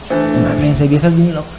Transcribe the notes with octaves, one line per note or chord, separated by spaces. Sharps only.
E3 A3 D4 C5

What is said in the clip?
No mames, hay viejas bien locas.